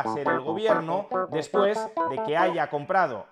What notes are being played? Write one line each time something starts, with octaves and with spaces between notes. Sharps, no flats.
A2
E3 B3 D4
A2
E3 B3 D4
D3
F#3 B3
D3
F#3 B3
A3
E4 B4
A3
E4 B4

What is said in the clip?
a ser el gobierno después de que haya comprado